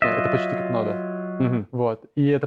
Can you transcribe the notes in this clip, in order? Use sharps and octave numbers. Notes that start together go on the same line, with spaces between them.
F#3 F4 D#5 E5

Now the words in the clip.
это почти как нода. Мгм. Вот. И это